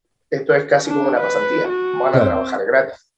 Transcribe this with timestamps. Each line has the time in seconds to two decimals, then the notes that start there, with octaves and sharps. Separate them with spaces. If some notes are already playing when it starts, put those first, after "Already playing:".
0.87 D4
1.20 B4
1.68 F#4
2.20 C4